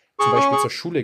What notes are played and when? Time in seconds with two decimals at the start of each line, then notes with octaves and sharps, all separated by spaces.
0.19 G#4 C#6
0.36 C#4 C#6
0.52 G#4 C#6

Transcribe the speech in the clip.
zum Beispiel zur Schule